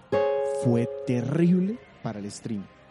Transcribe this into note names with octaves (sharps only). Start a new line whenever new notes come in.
G#4 C5 C#5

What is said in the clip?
fue terrible para el stream.